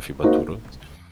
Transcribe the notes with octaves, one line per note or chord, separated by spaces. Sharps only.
A#3 D#4 F#4 C5